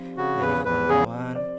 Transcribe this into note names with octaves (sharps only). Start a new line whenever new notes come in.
C#3 F#4
E2 B4
E2 B4
C#3 G#4